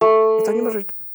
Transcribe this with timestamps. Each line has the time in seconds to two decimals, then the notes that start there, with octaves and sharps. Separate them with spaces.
0.01 A3